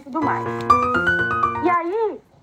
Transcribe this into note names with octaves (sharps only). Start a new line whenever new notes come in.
A#2 B5
A#2
B3 D6
D#6
F3 F6
F#6
A#2 F#6
D#6
A#2 D6
A#5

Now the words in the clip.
tudo mais. E aí,